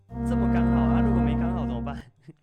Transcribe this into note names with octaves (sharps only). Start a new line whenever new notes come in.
C2 A#3